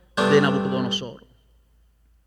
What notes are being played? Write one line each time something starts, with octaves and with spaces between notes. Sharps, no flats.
G2 C3 G3 A3 B3 D4